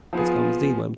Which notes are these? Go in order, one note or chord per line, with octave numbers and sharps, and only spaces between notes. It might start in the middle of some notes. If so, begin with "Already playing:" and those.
F3 B3 F4 G#4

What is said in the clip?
pēc kā mēs dzīvojam.